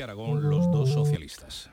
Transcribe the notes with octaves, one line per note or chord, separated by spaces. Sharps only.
D3
D3
F3
D3
C3
D3